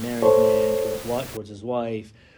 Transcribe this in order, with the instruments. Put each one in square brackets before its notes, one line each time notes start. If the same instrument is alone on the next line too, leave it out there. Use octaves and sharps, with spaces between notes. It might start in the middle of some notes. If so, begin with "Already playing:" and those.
[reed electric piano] A4 C5 C#5